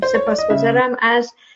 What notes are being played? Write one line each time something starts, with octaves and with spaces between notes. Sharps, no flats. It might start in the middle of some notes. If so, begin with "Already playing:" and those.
C5
C#5
D5
D#5
C#3 E5